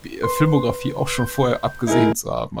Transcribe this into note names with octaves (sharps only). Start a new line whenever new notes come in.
B4 C6
G6
D#4 E4 G#4 A#4